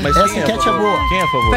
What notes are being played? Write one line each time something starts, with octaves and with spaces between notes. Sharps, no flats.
E6
D6
C6